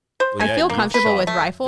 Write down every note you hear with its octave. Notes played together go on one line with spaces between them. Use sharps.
C5
G#5
A#3
B4
A3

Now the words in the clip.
Well, I yeah, feel comfortable with rifle.